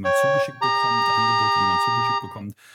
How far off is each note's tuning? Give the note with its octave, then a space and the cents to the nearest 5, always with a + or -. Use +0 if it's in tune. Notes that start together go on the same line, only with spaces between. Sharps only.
C#5 +0 G5 +0
G4 +40 A#5 +0